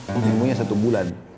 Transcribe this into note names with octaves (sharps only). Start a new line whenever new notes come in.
G2
B2
A2
G2